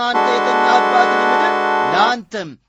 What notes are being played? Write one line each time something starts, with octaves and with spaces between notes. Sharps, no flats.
G#3 D4 F#4 A4 B4 C6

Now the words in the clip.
አንተ የተኛህባትን ምድር ለአንተም